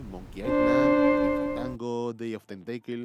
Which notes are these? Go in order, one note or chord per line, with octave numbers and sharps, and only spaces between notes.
D4 C5